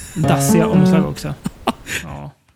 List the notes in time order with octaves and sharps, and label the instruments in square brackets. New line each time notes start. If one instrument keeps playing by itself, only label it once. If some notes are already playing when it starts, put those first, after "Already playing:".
[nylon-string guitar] C#3
A3
F#3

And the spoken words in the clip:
dassiga omslag också. Ja.